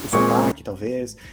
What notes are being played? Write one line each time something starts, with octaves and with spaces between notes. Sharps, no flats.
A#2 G#3 C4 C#6